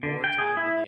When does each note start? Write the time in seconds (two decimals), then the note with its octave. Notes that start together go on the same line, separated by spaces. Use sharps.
0.03 D3
0.24 G5
0.38 G#4
0.57 E4